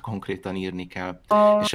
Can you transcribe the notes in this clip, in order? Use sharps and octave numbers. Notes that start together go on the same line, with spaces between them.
G#3